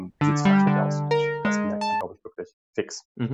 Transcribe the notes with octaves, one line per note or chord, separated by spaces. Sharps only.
D3
G3
D3
A#4
G#3
A5